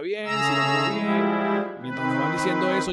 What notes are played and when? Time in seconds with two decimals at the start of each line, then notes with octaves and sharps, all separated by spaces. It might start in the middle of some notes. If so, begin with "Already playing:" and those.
0.24 C#3 A3 G#4 A#5 E6
0.88 F3 G3 G#3 E4
1.82 D#3 C4 B4